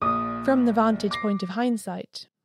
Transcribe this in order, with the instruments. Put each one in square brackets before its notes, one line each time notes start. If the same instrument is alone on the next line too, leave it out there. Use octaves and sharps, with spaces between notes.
[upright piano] A#1 A#2 [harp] D#6
[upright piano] D6 A#6 C7